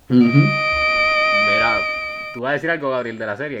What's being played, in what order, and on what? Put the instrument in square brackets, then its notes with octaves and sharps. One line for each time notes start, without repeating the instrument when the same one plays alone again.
[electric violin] D#5 D7